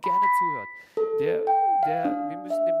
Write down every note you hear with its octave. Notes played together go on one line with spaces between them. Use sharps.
B5
B6
A4
G5
F5
D4
E5